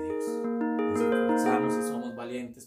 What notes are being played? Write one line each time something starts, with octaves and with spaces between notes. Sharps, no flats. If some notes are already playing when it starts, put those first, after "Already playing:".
Already playing: D#4 A#4
G#4
A#3
A#3
D#4
G#4
A#3 A#4
A#3 C5
D#4
G#4
A#3